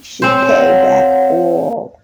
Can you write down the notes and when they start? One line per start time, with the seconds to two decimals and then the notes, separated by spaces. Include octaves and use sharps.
0.22 C4 C5 C#5 G#5
0.47 C#5 F5 F#5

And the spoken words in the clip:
should pay back all